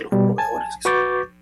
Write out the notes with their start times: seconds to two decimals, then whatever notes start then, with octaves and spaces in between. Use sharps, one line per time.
0.12 B2 G3
0.38 G#5 A5
0.85 F#4 B4 C#6 D6 G6 A6